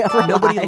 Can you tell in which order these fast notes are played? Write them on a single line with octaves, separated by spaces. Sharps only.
E6 D5 A5 F#5